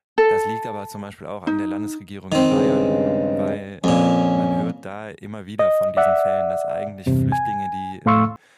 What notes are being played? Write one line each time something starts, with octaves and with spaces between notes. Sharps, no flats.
A4
D#4
D#3 C4
G2 C#3 G#3
F2 A#2 C#4
D#5
D5 E5 F#5
E2 G2 C3
G#5
A2 A3 F5 C6 C#6 E6